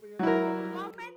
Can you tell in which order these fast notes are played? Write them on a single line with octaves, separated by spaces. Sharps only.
F#3 E4 A#4